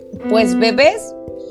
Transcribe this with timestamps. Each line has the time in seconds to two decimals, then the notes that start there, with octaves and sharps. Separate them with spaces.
0.21 B3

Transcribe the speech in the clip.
pues bebés